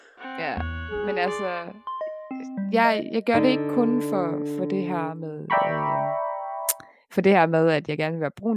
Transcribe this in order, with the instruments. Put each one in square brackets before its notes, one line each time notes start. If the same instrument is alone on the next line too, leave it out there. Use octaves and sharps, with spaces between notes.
[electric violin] C4 F#5
[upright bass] E2 [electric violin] C#5 F#6
[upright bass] F#3 D#4 [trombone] G#4
[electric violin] D5 C6
[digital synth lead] C6
D#5
C4
G3
D#5
[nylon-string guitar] D3 D4 D#4
[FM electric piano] D5 E5 G5 A#5 B5 C#6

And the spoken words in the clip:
Ja, men altså, jeg, jeg gør det ikke kun for, for det her med, øh, for det her med, at jeg gerne vil være brun.